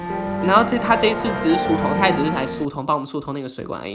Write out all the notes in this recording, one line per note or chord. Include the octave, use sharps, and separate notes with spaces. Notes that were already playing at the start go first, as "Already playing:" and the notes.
Already playing: F3
G3
G2
A#3
A#2 F5
A#1
D5
F3 C5
A#2 A#4
C2
C5
A#3
D3 G5
G2
A#3
F3
F2
A#3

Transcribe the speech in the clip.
然后这他这一次只是疏通，他也只是来疏通，帮我们疏通那个水管而已。